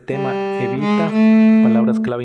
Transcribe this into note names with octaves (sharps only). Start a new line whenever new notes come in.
G3
G#3
A3